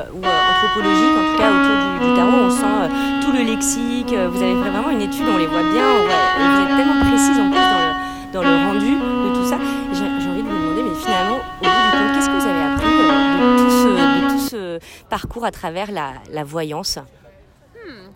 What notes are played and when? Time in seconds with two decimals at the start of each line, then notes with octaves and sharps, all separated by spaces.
0.24 F#4
0.82 D#4
1.41 C#4
1.99 B3
2.57 C#4
2.87 C#4
3.45 C#4
4.04 B3
4.33 B3
4.62 C#4
5.20 D#4
5.50 D#4
5.79 G#4
6.08 F#4
6.38 C#4
6.67 C#4
7.53 F#4
8.42 C#4
8.70 C#4
9.00 B3
9.58 C#4
9.88 C#4
10.47 D#4
11.04 F#4
11.64 F#4
11.93 C#4
12.80 D#4
13.09 C#4
13.39 B3
13.97 C#4